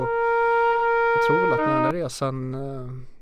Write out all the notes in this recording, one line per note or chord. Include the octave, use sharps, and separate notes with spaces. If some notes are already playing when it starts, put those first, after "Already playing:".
Already playing: A#4
A#4
D#4